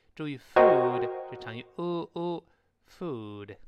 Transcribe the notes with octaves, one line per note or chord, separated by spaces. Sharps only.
F#4 A#4 C5 D#5 G5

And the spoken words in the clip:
注意，food 是长于 o o food。